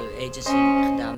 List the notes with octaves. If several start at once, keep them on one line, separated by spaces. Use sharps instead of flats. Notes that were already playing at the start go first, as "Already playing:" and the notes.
Already playing: G#4 C5
C#4 C5 D#5